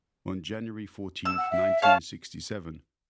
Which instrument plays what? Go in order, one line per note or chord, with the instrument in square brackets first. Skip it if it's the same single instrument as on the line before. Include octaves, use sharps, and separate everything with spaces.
[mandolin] E6
[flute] F#5
E5
[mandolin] C#5 F5 [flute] A5